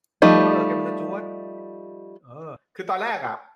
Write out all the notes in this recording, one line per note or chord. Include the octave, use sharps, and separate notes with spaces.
F3 G3 A3 D#4